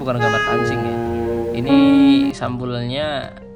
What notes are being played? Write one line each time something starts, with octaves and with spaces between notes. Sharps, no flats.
G#4
A#2
C#4